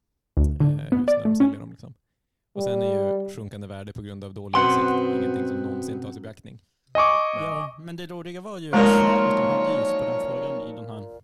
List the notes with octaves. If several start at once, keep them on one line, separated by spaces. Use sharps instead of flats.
D2
D3
B3
D5
A3
C#4
G3
F#2 B2 B3 C4 F#5 C6
D#5 G#5 C#6 D6
A#2 F3 F#3 G#3 D#4 A#4 C#5 A#5